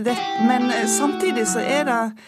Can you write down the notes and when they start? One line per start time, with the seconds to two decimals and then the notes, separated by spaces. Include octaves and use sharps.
0.09 F#4
0.17 E4 G4
0.39 A3
0.61 E4 G4
0.82 A3
1.04 E4 F#4
1.26 A3
1.47 F#3
1.70 F#3